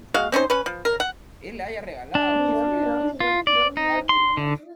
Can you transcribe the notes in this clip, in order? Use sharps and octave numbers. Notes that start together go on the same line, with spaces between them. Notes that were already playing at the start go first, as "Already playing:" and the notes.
G#3 F#4 F5
C4 C#4 D#4 C5
C#4 B4
F3
A#4
F#5
D4
F4
D5
D#4
C6
D3